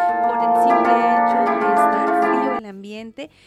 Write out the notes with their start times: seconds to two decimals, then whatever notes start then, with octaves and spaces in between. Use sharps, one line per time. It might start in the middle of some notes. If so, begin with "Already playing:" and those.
Already playing: F4 A4
0.08 A#2
0.23 A#3
0.40 F3
0.55 A#2
0.70 A#2 E4 G4
0.85 A#3 F4 A4
1.00 F3
1.16 D4
1.31 C#3
1.46 A3 E4 G4
1.61 F3 F4
1.77 D4 E4
1.93 C#3
2.07 A3 F4
2.22 F3 E4 G4